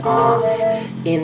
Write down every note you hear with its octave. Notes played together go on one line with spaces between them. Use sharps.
A4 F5
A#4
F5
A#4
E5
E5